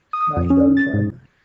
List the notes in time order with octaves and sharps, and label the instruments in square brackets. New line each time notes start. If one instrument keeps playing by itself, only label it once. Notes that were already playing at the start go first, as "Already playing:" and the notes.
[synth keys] D#6
F2
C#4
A6
G#2